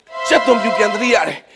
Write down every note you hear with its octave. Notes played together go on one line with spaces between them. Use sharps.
C5 E5 F5 B5 C6